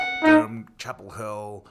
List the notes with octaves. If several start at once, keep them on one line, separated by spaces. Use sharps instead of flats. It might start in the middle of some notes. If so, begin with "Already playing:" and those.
Already playing: F#5
D#4